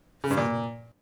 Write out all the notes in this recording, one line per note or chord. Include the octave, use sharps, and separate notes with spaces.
C#3
G2
A#2